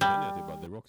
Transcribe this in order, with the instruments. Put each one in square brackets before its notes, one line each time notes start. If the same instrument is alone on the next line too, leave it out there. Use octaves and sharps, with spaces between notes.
[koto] G3